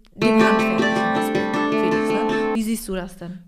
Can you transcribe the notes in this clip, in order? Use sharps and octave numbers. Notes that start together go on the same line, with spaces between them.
A3
C4 G4 D5
A3
C4 G4 D5
G3
D4 A4
G3
D4 A4
A3
C4 A4
A3
C4 A4